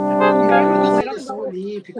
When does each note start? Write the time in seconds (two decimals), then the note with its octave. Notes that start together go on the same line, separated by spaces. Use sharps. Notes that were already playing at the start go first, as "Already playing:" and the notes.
Already playing: C3 G3 D4
0.19 G#4 C5
0.49 F5 G#5